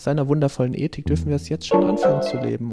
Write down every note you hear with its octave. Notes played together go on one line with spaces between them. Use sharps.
E2
D4 F4 A4 A#4 C#5
G3 C5 E5 F#5
E5 C7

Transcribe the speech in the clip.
seiner wundervollen Ethik dürfen wir es jetzt schon anfangen zu leben